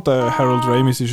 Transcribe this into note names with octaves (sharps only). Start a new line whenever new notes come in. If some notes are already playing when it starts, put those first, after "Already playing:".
D#4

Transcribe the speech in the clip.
Der Harold Ramis ist